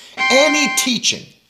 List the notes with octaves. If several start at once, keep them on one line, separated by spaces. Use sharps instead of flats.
G5 C6